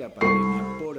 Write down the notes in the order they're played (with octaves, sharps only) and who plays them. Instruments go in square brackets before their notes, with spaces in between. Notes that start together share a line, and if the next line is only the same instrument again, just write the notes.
[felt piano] C2 A4 C#6 C7